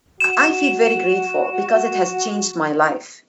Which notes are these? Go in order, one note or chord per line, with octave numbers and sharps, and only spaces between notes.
F#4 E7